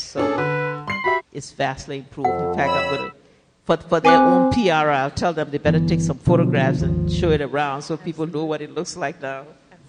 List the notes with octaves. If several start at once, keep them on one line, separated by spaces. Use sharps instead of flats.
C#4 D4 G#4 A4
D3 B4
G3 C6 C7 F#7
F#4 G4 E5 B5
F2 A4 F#5
C#5 B5 E6
C4 G#5 D6 F#6
G1 E3 B3
B2 D3 F3 F#3
G#1 D#2 F3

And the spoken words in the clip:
So it's vastly improved. In fact, I'm going to, for, for their own PR, I'll tell them they better take some photographs and show it around so people know what it looks like now.